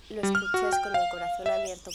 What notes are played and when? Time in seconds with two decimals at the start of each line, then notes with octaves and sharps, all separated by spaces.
0.23 G3
0.35 F6
0.54 F#4
0.73 G5
0.94 F5
1.46 E5